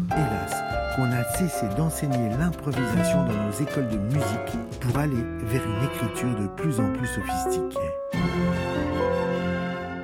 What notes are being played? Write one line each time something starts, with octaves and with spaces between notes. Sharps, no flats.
D3 A3 G#4 F5
G#4
F3 F4 B4
E4 B4 E5
D5
F#3 F4 C#5
E3 E4
C4
A6
F#5
F#4
C#5
F3
D4
B4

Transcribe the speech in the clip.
hélas, qu'on a cessé d'enseigner l'improvisation dans nos écoles de musique pour aller vers une écriture de plus en plus sophistiquée.